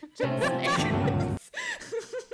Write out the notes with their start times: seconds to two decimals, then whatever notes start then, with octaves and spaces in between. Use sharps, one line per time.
0.23 C3 A3 C4 C#4
0.42 F3 C4
0.77 E2 A#2 D3 A3 G4
0.90 G1 C#2 F#2 A#2 F#3